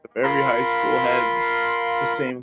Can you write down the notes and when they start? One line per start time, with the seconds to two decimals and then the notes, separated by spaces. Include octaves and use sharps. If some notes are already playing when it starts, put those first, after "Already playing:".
0.24 F4 A#4 B5 C6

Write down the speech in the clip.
if every high school had the same